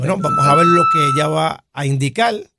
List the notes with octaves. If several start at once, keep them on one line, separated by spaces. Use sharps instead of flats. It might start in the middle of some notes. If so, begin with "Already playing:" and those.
E6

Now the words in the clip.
Bueno, vamos a ver lo que ella va a indicar